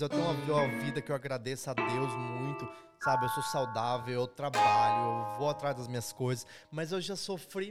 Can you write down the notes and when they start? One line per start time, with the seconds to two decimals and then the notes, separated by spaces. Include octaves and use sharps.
0.10 C#3 B3 C#4 D4 A4
0.57 A#3 C#4 E4 C#5
1.78 E4 F4 G4 A5
3.01 A5 C#6 F6 F#6 G#6
4.54 D#4 G#4 C5 D#5